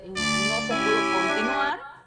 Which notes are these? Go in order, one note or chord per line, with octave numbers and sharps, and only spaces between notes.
D2 D5
C#4 E4 G4 G#5
D4